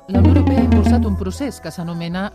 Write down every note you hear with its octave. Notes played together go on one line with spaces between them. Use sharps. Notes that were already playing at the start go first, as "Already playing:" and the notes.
F2 B3
D#4
D4
C#4
E2 A#3
A#3
A#3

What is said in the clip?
la Unió Europea ha impulsat un procés que s'anomena